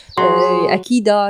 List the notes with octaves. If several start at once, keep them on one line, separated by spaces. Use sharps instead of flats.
F#3 G#4 C6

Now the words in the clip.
آه، أكيدة.